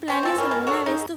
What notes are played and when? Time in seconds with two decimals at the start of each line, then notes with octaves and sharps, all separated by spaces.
0.08 C4 C#4 C5
0.23 C4 F4 A4
0.38 C#4 E4 A#4
0.51 G#3
0.67 F#4 A4 C#5 F#5
0.86 D#4 G#4